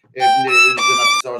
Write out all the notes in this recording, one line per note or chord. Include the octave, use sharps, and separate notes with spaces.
G5
E6
D6